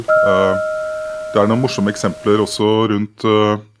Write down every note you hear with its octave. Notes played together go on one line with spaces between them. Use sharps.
D#5 E6 F6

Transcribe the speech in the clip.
det er noen morsomme eksempler også rundt,